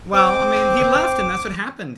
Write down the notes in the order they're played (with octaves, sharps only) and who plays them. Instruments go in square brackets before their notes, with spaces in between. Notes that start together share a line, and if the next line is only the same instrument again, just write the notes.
[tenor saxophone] C4 [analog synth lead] D6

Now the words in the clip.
Well, I mean, he left, and that's what happened.